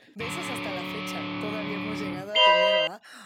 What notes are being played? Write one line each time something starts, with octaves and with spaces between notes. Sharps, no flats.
D3 F#3
C5 D#5 B5 C7 F7 G7